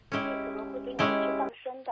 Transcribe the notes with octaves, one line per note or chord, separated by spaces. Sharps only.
G#3 C#4 E4 G4
G#3 C#4 E4 G4